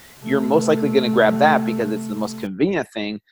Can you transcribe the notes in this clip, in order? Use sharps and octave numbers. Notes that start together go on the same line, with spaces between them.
C3 A3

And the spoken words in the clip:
you're most likely going to grab that because it's the most convenient thing.